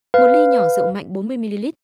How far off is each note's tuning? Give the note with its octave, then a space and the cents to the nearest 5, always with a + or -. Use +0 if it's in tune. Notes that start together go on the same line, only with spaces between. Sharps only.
B4 +15 F5 +0